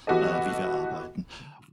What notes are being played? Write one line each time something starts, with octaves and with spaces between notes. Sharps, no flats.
E3 B3 F#4 G4 A4 D#5